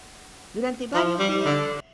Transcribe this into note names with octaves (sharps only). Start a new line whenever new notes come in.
F3
G3
D3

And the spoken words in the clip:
Durante varios días,